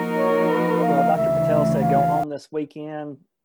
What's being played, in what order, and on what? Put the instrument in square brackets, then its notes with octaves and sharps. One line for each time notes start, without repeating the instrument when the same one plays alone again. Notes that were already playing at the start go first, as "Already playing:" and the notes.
Already playing: [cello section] F3 A#3 D#4 F#4 A#4
[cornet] C#5
B4
F5
[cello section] D2 C#3 E3 [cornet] E5
[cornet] F5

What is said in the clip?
Well, Dr. Patel said go home this weekend,